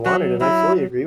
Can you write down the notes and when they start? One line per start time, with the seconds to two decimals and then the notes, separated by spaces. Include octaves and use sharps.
0.05 F#3 F#4
0.41 F#3 E4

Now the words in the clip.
wanted, and I fully agree